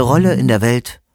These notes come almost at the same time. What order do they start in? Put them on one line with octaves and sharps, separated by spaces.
B2 A#3 F#3 G3